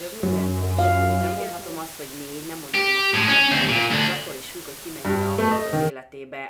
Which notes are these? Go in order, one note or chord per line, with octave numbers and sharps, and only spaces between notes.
F#2
F5
G4
A2 G#3
C#4
D2 C4
A#2
D2 D4
G2
A3
D#5
D#3